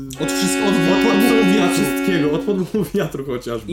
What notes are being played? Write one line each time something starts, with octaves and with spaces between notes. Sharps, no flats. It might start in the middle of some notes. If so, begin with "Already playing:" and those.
C#4 F#4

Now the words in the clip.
Od, wszystko, od, od podmuchu wiatru. wszystkiego, od podmuchu wiatru chociażby.